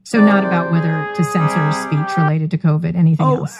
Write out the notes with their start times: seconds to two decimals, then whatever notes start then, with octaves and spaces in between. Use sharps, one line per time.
0.13 C3 D#3 G#3 D5
0.44 C5
0.75 G#4
1.35 C3 G3
1.97 G4